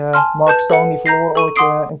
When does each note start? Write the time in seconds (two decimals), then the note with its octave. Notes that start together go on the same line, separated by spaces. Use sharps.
0.13 G#5 A5 C6 F6
0.47 B4 A5 G6 E7
0.70 A4 B4 F#5 C#7
1.06 A#5 G6 A#6 C7
1.35 A4 C#6 D#7
1.56 F#5 C6 D6 D#6 C7 D7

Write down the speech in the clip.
uh, Mark Stone die verloor ooit een